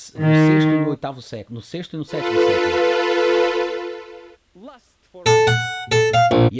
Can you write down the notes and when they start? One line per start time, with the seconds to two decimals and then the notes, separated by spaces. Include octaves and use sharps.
0.22 D#3
2.07 F4 A4 B4
5.26 A4
5.47 F#5
5.92 A4
6.14 F5
6.31 A#1